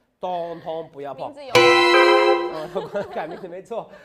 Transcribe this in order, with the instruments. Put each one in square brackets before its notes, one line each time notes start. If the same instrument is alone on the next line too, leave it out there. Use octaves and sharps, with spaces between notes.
[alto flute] F4 [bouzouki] B4 [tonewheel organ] G5 [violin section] B5 C6 E6
[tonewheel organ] G#4 C5 G5